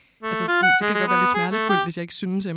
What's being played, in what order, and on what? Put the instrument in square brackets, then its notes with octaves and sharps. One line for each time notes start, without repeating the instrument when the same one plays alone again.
[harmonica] A3
F4
F#5
G#3
G#3
B3
G#4
A3
G4